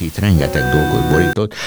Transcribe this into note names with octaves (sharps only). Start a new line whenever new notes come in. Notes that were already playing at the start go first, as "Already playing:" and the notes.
F#3 C4
B3 F#4 G6
D3 D#4 F4
G6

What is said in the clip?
itt rengeteg dolgot borított,